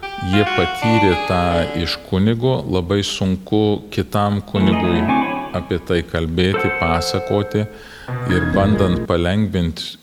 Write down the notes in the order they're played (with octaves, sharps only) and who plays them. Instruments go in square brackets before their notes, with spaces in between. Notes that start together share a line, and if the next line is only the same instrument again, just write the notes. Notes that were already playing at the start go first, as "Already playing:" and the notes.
[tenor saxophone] G4
F4
F#4
D4
G#4
D3
[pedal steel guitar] E3 A3
D#4 G#4 D#5
F#3 A3 E4
D3 C4 G#5 C#6 D6
C#5 B5
[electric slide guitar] A4 C5 F#5
[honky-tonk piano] B2
C#3 D#4 G#6
[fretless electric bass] F#1 F2 A#3
A1 A#2 G#3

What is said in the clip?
jie patyrė tą iš kunigo, labai sunku kitam kunigui apie tai kalbėti, pasakoti ir bandant palengvinti